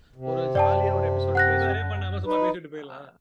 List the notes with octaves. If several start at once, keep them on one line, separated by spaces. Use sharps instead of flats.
C3
F#2 D5 G5 A5
F#5 F#6 A#6
D#4 B4